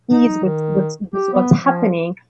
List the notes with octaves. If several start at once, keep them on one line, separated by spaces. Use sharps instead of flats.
D#4
D#3
G4
B3
F3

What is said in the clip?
ease with, with, with what's happening